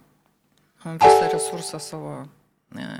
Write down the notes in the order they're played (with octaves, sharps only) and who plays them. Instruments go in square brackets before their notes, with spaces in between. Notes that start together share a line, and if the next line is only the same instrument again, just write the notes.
[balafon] G4 A4 D5 F#5 G#5 A5